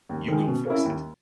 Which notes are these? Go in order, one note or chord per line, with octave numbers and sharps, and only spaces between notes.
D#2
D#3 G#3
B2
A#3 C#4 E4
D#2